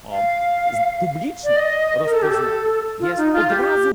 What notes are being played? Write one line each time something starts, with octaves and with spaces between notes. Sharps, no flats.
F5
D5
D#5
A#4
A4
G4
A4
F4
D#4
F4
G4